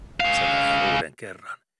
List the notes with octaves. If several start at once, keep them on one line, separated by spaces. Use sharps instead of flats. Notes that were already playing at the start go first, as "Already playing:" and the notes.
G#3 F5